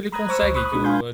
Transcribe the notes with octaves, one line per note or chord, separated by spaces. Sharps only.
A#5 B5 D#6 F#6 G#6
C5 C#6 E6
C#2 C#6
B5 C#6 D#6 F#6
G#3 D4
F5 G#5 B5 C6 G6